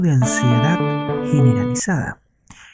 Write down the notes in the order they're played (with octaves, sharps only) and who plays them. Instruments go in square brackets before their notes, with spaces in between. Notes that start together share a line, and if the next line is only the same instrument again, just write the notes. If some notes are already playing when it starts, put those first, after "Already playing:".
[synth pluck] A3 [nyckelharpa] D4
[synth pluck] A3
D3
[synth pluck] D3 [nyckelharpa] B3
[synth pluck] D3